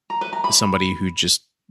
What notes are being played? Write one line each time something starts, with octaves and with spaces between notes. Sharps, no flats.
A#5
B4
A#5
B5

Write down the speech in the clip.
somebody who just